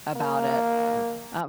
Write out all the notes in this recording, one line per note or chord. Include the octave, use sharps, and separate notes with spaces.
A#3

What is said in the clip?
about it. Uh,